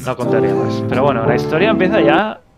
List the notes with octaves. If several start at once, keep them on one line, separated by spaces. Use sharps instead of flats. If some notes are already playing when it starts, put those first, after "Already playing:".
C3 E3 G3 D4 G4
A2 G3 C4
D2 C3 G3
D2 D3 A3 D4 A4
F2 E3 A3 E4
E3 G3 C4 E4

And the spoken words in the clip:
no contaría más. Pero bueno, la historia empieza ya